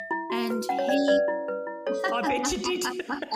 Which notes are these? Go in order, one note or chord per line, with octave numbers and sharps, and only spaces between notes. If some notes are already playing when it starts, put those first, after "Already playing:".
Already playing: E5
E4
F#4
B4
C#4 F#5
C#5
C#4 D5
B4 D5
E4
B4
E4
A4 C#5
C#5
D4